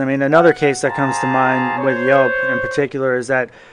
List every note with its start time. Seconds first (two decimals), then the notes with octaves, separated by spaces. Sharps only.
0.31 F#5
0.85 F4 G4 G#4 C5 A5 A#5
1.77 C5 C#5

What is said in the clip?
I mean, another case that comes to mind with Yelp in particular is that